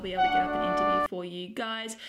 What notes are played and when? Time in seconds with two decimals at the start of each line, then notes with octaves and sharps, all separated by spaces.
0.18 A3 D4 F#4 F#5
0.47 D5